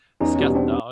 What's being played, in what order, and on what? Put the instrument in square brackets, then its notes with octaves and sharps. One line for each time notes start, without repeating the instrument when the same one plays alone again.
[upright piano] E2 [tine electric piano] C#4 D#4
[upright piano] B2 G3
[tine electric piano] C4 D4